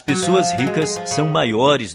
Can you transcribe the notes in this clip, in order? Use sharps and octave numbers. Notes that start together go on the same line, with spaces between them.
F#3
F3
F#3
G#3
G#3
F3
C#3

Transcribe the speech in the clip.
pessoas ricas são maiores